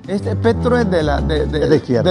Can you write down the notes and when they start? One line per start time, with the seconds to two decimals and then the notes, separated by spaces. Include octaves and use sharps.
0.16 G2
0.52 E2
1.04 C#2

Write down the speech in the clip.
Este Petro es de, la, de, de, de, izquierda.